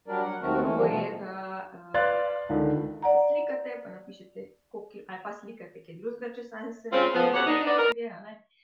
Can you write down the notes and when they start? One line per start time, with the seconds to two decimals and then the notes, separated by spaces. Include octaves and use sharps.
0.08 F#3 G3 D4 A#4 D5
0.22 F#3 F#5
0.42 D#2 D#3 A3 C4 F#4 A#4
0.61 E3 A3 C#4
0.76 D3 E3 F3 G3 A#3 C4
0.88 B2 F3 A3 A4
1.94 B4 D5 F5 C6 F#6 A6
2.49 C#2 D3 D#3
3.02 D5 F#5 A#5
6.92 C#3 C4 F4
7.14 F3 B3
7.33 D2 D3 C#4 G4 C#5 F#5
7.47 D4 D#4
7.67 B3 D5
7.78 A#4